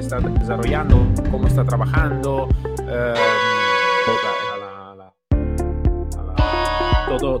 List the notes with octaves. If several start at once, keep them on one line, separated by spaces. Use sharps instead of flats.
E3 A3
G3
F#1 G#2
G#3
C3 D#4
B4 C#5
D#4 C#5 F#5 A5 B5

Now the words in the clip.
está desarrollando? ¿Cómo está trabajando? a la, a la, todo,